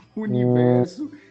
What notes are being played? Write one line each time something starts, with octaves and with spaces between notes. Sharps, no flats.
B2